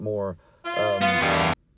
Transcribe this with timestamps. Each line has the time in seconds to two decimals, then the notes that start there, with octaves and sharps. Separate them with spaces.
0.65 F4
1.01 B3 F4
1.20 E2 G2 D#3 G3